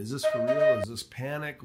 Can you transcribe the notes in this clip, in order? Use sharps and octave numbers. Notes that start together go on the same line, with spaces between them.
D#5
D#5
D#5